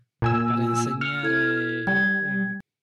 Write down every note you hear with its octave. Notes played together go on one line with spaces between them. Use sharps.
A#2 G#5 E6
F6 C#7
E4 A4 G#6
G3 G#6